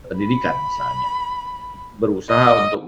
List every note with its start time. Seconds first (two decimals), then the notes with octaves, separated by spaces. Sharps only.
0.18 B5
2.29 D#5